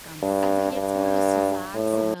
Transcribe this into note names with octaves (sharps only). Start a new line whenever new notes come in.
G2
G2
A2